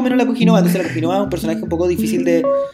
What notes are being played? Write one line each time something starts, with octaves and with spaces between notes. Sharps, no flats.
C4
F3
B2
C4
C#2
A3
E2
A3
C4
C#5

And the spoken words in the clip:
menos la Cojinova. Entonces, la Cojinova es un personaje un poco difícil de,